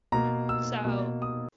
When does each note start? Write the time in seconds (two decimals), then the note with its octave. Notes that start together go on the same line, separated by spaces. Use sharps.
0.12 B2 A#3 A#5
0.49 E6
0.85 B2 A#3
1.22 D#6